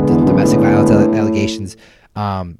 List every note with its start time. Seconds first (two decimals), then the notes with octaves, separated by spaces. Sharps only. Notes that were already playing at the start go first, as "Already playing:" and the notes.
Already playing: D3 G#3 B3
0.09 E2
0.25 F#2
0.43 A2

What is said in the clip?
d- domestic violence allegations, um,